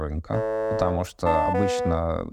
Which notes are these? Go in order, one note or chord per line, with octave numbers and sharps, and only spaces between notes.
A2
D4
B3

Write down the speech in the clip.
рынка, потому что обычно